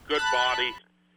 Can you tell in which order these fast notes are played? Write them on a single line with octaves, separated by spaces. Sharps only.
A5 B5 F#6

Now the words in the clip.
Good body,